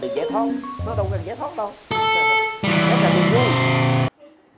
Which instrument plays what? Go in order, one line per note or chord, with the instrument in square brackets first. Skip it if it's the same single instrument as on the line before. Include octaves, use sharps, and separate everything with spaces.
[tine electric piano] C#5
A#4
C#4
B3
C#6
F2
G#2
[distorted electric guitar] A4
E3 G3
B2 C5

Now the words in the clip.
được giải thoát nó đâu cần giải thoát đâu. Nó cần niềm vui.